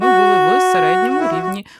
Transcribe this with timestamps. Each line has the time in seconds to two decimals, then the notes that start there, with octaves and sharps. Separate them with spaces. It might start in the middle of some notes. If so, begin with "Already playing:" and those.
Already playing: F#4
1.10 F#4
1.20 E4
1.30 F#4
1.42 F#4